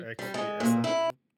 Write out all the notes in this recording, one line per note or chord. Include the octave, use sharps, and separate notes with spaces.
G3
G#3
A#2
E4